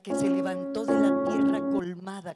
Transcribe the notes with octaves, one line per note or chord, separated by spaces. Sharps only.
C#4
C#4
C#4